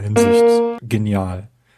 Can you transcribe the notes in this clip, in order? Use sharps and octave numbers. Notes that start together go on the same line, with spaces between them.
A#3